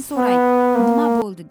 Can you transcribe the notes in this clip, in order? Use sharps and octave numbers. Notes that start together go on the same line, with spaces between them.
B3
A#3